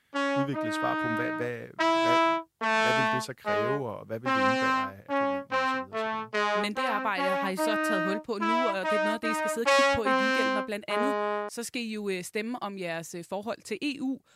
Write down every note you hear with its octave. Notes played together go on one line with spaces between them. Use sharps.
C#4
D#4
E4
A3
G#3
C4
C#4
C4
A3
G#3
C4
C#4
D#4
E4
D#4
D#4
C#4
C4
G#3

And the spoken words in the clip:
udviklet svar på, hvad, hvad, hvad, hvad vil det så kræve, og hvad vil det indebære af problemer osv. osv. Men det arbejde har I så taget hul på nu, og det er noget af det, I skal sidde og kigge på i weekenden, og blandt andet så skal I jo øh, stemme om jeres øh, forhold til EU,